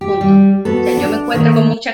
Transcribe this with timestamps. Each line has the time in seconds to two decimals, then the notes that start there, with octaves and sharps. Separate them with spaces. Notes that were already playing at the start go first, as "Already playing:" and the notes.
0.01 G4
0.21 G3
0.65 B3 F#4 A4
0.97 D4
1.34 D#3 A3 A#3